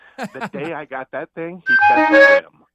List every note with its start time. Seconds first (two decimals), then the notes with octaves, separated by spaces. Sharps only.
1.67 G6
1.80 G#5
1.96 D#4
2.12 C#5